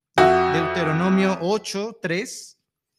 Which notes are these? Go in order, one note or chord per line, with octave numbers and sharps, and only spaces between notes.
F2 F#4 E5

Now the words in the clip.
De Deuteronomio 8, 3